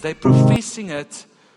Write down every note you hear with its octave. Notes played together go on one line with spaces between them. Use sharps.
G#2 C3 D#3